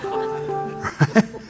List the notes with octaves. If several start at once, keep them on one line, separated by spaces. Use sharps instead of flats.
G4
C4 A4
D3
D3 G4
A3